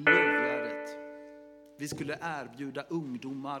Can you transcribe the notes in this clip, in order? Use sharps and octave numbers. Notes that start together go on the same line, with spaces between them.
D4 A4 B4